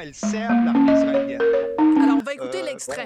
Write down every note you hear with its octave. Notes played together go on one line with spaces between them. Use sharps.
G#3
A#3
C#4
D#5
D#5
C#5
A#4
C#5
D#4
C#4